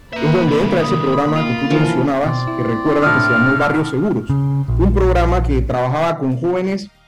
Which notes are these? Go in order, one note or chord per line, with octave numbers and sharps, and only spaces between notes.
A#3 B4 E5 A#5 B5
C3 D#3
D#6
F4
E3 F3 A#4
B2 C4 D5
E4
A2 D4 D#6 F6
C#3
A#1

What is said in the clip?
es donde entra ese programa que tú mencionabas, que recuerdas que se llamó Barrios Seguros, un programa que trabajaba con jóvenes